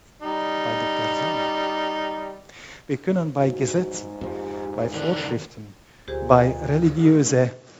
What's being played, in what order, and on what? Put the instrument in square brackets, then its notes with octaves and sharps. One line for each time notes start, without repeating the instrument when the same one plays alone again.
[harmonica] G3 D#4
[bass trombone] G#2 [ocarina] F#4
[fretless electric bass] F2 F3 [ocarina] G4
[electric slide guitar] D3 D#3 D4 [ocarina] A#4
[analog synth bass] D2 [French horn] A#2 [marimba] G4 G#4 C5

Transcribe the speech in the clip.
bei der Person. Wir können bei Gesetzen, bei Vorschriften, bei religiösen